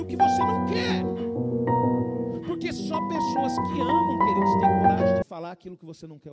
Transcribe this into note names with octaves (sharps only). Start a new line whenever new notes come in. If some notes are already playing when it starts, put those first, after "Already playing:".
Already playing: F#2 F#3
B3
G5
B3
F#2 B5
B3
F#3
F#3
A#3
A#3
B2
A#3
B2 A#5
B2
B2
A#3
E3
E3
B3
G3
G3 B5
E3
A#5
B3
G5
B3
F#2 B5
E3
B5
E3 A#5
E3
G3 B5
G3
A#5
F#2
G5
F#2
A#2 G5
A#2 C#5